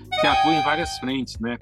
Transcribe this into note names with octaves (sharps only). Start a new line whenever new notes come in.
F#5
D#5
G#5
G5